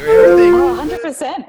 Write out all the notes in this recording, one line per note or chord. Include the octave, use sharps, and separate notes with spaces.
A4
C5
F4